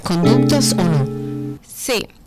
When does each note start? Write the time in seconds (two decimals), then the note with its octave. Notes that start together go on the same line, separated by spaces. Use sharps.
0.23 C3 A3 D4 G#4